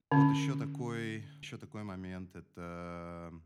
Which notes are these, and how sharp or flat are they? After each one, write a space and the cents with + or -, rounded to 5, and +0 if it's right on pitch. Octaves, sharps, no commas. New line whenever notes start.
D3 +0 C#4 +0